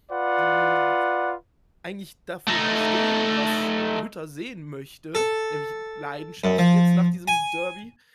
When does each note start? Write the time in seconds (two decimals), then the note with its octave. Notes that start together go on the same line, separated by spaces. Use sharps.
0.10 F4 B4 D5 F#5
2.48 A3 D#4
5.15 A4
6.44 F#2
6.58 F3
7.28 G#5